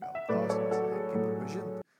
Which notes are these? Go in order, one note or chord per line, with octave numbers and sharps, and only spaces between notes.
F#5
E5
A2 F#3 B4 D5
A4 C#5
F#4 A4
G#4
A2 F#3